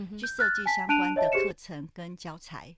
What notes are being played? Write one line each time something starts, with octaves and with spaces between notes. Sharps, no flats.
G6
F6 F#6 A6
G#5 A5 B6
D4 A5 F#6 D7 D#7 F7
C#5 D#5 E5 A5
G4 G#4 C5 C#7 E7